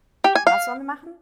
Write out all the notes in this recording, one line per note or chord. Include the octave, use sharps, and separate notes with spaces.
G4
G#5
F5